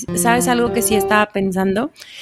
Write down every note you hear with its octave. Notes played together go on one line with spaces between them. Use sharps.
F3
F4
G3
G4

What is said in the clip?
¿sabes algo que sí estaba pensando?